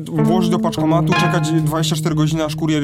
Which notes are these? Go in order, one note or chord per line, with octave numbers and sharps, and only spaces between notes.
A3
D#3
F4 G#5